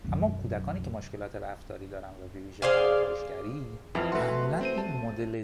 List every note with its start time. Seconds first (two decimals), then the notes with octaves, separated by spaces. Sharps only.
0.04 B1 F#2
2.62 G#4 C5 D5 F5
3.95 F2 E3 B3 F5
4.12 A3 F#4 B4 C6
4.61 C4 C5 D#7
4.78 A5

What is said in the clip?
اما کودکانی که مشکلات رفتاری دارن و به ویژه پرخاشگری معمولا این مدل